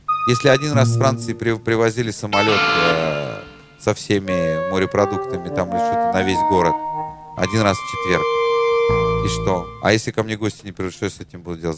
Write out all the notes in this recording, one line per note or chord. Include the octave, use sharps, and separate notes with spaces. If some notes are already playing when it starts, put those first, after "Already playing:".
D#6
D#6
A#2
A4
D3 F4
C#5
G4
C3
D3
A#3
F#5
D#4
D#3
C6 D6
A#4
A1